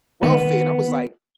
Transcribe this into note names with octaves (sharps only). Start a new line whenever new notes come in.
D#3 B3